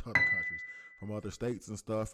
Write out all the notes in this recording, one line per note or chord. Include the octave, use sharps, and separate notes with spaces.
B6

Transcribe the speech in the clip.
other countries, from other states and stuff.